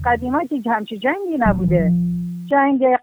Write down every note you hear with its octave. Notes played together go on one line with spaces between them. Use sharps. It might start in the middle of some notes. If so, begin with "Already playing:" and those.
Already playing: E2 C#3
C2 A#2 G3
F3
E3
F3